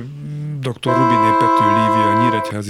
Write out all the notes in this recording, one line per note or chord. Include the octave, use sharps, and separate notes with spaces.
E4 C5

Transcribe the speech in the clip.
dr. Rubiné Pető Lívia, a Nyíregyházi